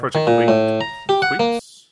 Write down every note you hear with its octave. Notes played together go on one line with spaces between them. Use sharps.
D#3
A#2
A2
A#5
G4
F#5
A#3